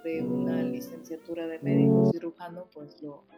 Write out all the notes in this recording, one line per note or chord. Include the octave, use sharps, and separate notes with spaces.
C#2 B2 F#3 B3
C#3 F#3 A3